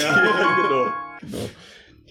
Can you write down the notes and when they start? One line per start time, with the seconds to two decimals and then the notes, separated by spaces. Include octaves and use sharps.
0.09 F5
0.18 G#5
0.26 C6
0.35 G#5
0.43 C#6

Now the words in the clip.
Ja, genau. genau.